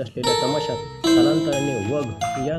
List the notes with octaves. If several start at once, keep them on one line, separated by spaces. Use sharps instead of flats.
A4 A#4
E4 C5
G#5
F5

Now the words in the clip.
असलेल्या तमाशात कालांतराने वग या